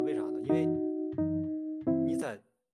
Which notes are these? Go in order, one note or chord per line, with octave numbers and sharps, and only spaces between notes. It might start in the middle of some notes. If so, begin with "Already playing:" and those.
Already playing: D#4 F#4
F#2 E3 D#4 F#4
F#2 E3 D#4
G2 E3 C4 E4